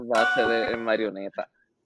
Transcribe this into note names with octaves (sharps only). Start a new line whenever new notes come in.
C#5 F#5 D6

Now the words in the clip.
Va, a ser en marioneta.